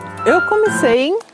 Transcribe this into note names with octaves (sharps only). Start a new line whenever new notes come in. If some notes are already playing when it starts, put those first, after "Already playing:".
Already playing: G2 F3
E6
F6
A2 F3 G6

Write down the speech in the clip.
eu comecei